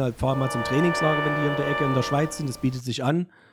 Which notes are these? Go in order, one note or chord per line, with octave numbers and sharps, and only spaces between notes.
D2 D#3 F#3 C#4 D5